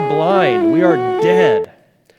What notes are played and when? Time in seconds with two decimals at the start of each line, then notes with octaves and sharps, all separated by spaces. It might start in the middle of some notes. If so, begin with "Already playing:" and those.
Already playing: G#4
0.33 F#4
0.62 E4
0.90 F#4
1.19 A4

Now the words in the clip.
blind, we are dead.